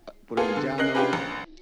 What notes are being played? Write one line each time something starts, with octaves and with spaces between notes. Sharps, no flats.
A#3 B3 F4 G#4 A4
D3
C#4 A#4 D#5 F#6 C7
C#4 D4 F4 G4 G#4 B4
A#1